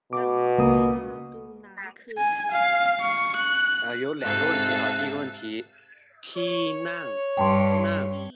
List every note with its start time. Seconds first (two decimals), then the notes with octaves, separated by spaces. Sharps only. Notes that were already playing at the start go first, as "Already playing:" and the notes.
0.13 B2 D6
0.58 C#2 A#3 D#6
2.18 G#5
2.51 F5
3.01 C#6
3.36 F#6
4.23 G#2 C3 A4 F5 F#6
6.35 C#5
7.37 G2 G5 A5 C6